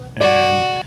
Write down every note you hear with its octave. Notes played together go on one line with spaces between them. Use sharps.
F#4 D5